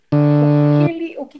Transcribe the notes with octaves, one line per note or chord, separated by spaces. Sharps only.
D3